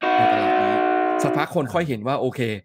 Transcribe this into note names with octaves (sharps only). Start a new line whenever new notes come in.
D#4 F#4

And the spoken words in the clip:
ในตลาดนี้สักพักคนค่อยเห็นว่าโอเค